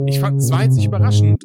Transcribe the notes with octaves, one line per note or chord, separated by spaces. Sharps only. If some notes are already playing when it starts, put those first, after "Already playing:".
Already playing: C#3
A#2
C3
G#2
G#2